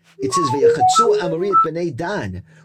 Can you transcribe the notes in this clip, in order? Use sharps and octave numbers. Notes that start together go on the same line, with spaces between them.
G4
C#6
A5
A#4
F#5
E6
G#4
C#5
F4
E6